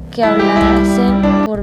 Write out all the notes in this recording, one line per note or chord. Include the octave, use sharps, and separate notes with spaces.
G3 E4
G4
E4
D4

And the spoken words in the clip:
que hablasen por